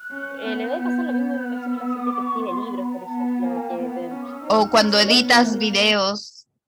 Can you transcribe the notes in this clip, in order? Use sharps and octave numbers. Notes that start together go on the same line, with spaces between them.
C#4
B3
B3
B3
B3
B3
A#3
B3
C#4
D#4
C#4
B3
A#3